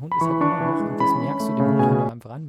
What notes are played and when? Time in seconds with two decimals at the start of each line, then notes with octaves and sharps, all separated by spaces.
0.12 B5
0.21 E3 C#6
0.41 D4 C#6
0.61 E3
0.80 G#3
1.00 C#4 B5
1.20 C#4
1.40 A3
1.60 C#3
1.79 B2 G#5